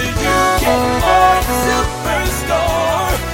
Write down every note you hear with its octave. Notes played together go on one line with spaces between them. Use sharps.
F#4 C#5 F#5
B3
F#4 C#5 F#5
B3